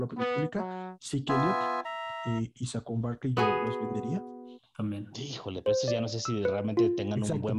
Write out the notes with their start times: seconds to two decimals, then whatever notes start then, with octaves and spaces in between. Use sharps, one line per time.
0.16 B3
0.57 F#3
1.29 B3 F4 E5 G#5
1.85 E5 A#5
3.37 B3 F#4 G#4
5.66 C5
5.88 D5
6.25 E6
6.45 B4
6.77 F4